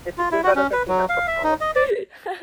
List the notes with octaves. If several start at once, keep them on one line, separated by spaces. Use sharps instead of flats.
F4
E4
F#4
C#4
B4
F#3
F5
E5
D#4
D#5
D5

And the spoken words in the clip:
petitos raros aquí no, por favor.